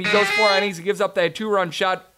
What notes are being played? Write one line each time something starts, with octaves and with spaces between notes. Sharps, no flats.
G#3
G3
G4
G#4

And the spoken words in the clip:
He goes four innings. He gives up that two run shot.